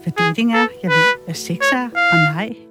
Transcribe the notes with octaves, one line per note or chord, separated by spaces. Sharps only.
G#4
A4
B4
C#5
F5